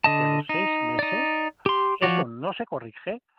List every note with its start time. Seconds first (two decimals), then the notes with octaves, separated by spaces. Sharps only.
0.04 D3 D#5 A5
0.49 D#4
0.99 D#4 D5
1.66 G4 C6
2.02 F3 F#4 C#5 D5